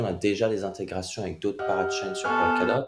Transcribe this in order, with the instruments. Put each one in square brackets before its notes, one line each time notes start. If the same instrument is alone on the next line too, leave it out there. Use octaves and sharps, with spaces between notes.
[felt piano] G4 D#5 F#5 [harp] F6
[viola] B3 A4 [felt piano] B4 G#5 C#6 [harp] F6 F#6